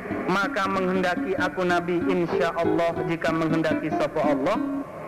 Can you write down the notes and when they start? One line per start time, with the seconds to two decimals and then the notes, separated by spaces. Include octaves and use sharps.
0.11 D4 E4
0.43 C#4 D#4
0.65 D4
0.74 B3 C#4
0.95 C4 D4
1.16 C#4 D#4
1.38 D4 E4
1.70 D#4 F4
2.01 C#4 D#4
2.33 G4 A4
2.64 F#4 G#4
2.92 F4
2.96 E4 F#4
3.28 D4 E4
3.50 C4 D4
3.71 D4 E4
3.91 D#4 F4
4.24 C#4 D#4
4.55 C#4 D#4